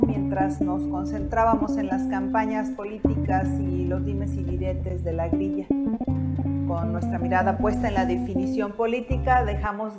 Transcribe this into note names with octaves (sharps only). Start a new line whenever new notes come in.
D#2 C#3 C4 C#4
C#4
D4
D4
C#4
D4
C#4
C4
E2 C3 C#4
D4
C#4
C#4
D4
C#4
A3
A#3
B3
F#2 D3 C4
C4
C#4
A3
A#3
B3
A3
B3
B3
C4
C#2 C3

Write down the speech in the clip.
mientras nos concentrábamos en las campañas políticas y los dimes y diretes de la grilla? Con nuestra mirada puesta en la definición política, dejamos